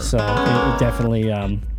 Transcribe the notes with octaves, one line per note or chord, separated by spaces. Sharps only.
G#3
B3
C#4
G#3
A#3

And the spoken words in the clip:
So it, it definitely, um,